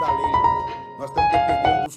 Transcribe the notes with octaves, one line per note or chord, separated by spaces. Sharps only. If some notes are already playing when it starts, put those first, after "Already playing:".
Already playing: B5
A#5
A#5
B5
A#5
G#5
F5
F5
F#5